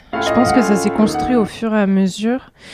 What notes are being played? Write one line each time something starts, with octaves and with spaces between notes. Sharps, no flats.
A2 A3 C#4 F4 F5
D#5
F5
F#5
A2 A3 C#4 F4 F5
D#2 D#3 A3 D#4
F#5